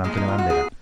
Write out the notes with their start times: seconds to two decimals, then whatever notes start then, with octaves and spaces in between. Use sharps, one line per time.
0.04 A#2 F3 G#3 G#4
0.17 D#4
0.28 F4
0.38 F#4
0.50 G#4